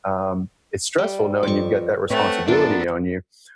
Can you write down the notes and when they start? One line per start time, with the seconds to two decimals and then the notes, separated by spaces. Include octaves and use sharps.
0.98 G3
1.43 F2 C5 C#6 D6
2.10 A3 C4 B4 C#5 F#5
2.48 F#2 B3 D4 F4 A4 A#4 E5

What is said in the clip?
Um, it's stressful knowing you've got that responsibility on you,